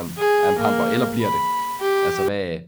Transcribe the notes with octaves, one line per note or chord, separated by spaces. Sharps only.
G#4
A#3
B5
G4